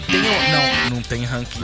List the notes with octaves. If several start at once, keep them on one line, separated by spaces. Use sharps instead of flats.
F#2
C3 G3
C4
D#2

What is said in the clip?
Tem o, não, não tem ranking.